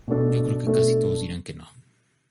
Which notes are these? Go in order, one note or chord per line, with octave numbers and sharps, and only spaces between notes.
B2 A3 D4 A4
B2 A3 D4 A4